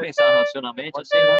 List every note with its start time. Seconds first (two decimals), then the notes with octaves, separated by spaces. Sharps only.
0.18 D5
1.12 D5